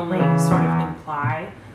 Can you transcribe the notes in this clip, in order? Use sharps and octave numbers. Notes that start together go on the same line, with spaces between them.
F#3
C#3 E3
E2